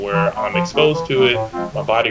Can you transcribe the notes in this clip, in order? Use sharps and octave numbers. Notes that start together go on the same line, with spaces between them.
E3
G#3 B3
F3
A#3 C#4 E4 G#4
E3
G3 A#3
A2
F3 G#3 C4 F4
D3